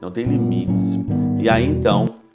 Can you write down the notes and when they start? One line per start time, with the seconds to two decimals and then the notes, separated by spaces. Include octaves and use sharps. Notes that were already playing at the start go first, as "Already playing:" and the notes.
0.26 A#2 G3 B3
0.68 A2 F#3 A#3 C#4
1.08 G#2 D#3 G3 B3
1.49 E2 B2 G3
1.90 C3 F3 A3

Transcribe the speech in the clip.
Não tem limites. E aí então